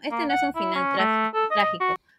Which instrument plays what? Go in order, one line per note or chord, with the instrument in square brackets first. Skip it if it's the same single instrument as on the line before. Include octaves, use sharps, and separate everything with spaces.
[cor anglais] A#3
F#5
E4
C#4
A3
A4
D#5
F#4